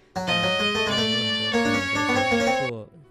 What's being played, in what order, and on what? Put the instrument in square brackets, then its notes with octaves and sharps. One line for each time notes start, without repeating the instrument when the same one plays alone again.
[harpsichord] F#3
[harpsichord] F3 [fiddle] D#5
[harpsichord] F#3
G#3
A3
[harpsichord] G#3 [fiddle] D5
[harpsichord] A3
[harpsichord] A#3 [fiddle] C#5
[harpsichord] D4
C#4
D4
B3
C4
A#3
C#4
C4